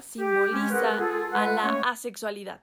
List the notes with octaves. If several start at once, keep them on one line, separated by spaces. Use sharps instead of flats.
G4
G#3 C#4
G#4 A#4 B4 F#5
F4 G#4 A4
G#3 B4 F#5
A3 A#3 C#4 C#5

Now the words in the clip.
simboliza a la asexualidad,